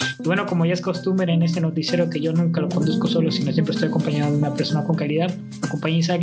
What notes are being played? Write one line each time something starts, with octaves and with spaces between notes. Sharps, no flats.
B3
D4
B3
F3
F#3
G#3
A#3
B3
F#3
D#3
G#3
A#3
B3
D4
D4
D4
G#3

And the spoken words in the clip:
Y bueno, como ya es costumbre en este noticiero que yo nunca lo conduzco solo, sino siempre estoy acompañado de una persona con calidad. Acompaña Isaac.